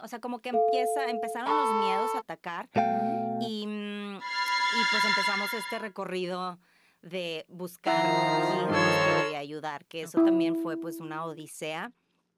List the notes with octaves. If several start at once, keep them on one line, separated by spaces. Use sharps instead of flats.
A4 F5
A4 B5 C#6
B2 A3 F5 G5
B5 F6 G#6 A6 C7
D#3 F3 E4 E5 F#5 A#5 C7
G2 A4 A#4 C#5 C6 E6 G#6
E4